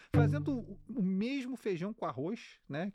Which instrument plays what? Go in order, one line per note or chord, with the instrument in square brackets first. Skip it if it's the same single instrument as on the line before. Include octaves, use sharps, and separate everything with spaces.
[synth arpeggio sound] G2 D3